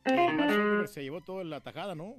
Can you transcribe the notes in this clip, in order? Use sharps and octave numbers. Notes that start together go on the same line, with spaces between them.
C4
F4
D#3
D4
G#3